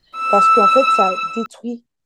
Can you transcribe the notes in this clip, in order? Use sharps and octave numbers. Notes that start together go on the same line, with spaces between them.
E6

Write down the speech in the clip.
Parce qu'en fait, ça détruit